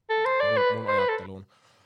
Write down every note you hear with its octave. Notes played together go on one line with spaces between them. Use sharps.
A4
C5
D5
B4
C5
B4
A4